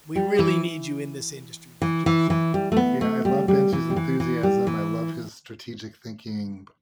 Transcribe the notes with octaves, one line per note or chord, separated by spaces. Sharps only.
G3
E3
E3
E3
E3
G3
A3
B3
A3
G3
G3
E3
G3
E3
E3
G3
E3